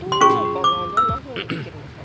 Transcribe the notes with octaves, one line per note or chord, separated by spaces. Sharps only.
C6
C#4 F4 G#4 C#6
D6
E6